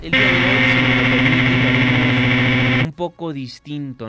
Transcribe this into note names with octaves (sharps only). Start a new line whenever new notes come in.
B2 C4